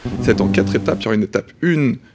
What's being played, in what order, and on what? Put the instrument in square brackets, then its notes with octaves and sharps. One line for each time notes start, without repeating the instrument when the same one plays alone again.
[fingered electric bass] B2
G2
B2
F#2
G2